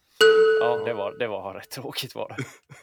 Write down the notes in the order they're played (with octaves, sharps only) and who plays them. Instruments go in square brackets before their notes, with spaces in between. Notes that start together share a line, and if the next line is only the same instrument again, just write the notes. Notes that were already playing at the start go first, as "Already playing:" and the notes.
[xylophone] A4 F#6